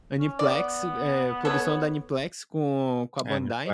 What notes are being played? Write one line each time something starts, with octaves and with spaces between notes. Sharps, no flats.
C#4
B3 D5
A4 B4 C#5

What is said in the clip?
Aniplex, é, produção da Aniplex com, com a É, Bandai, né?